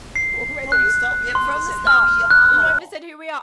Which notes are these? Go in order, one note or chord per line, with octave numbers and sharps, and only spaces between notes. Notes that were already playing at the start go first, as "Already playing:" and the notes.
C7
F#6
C6
F6
F#6